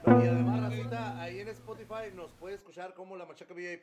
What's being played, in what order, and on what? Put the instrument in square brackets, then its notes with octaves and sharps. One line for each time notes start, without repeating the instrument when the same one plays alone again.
[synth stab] A#2 B3